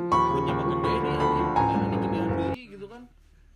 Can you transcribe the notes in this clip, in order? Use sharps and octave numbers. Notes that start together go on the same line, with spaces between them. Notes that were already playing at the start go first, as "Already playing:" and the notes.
Already playing: F3
D#2 B5 C#6
C#3
D#2
F3
D2 B5 C#6
D3
D2 A5 B5
F3
A1 G#5 A#5
G2
A1
E3
F#1